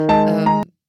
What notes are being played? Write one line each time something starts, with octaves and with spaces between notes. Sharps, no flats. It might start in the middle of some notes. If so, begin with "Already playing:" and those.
Already playing: D#3
G#3 A5
G#3 A#5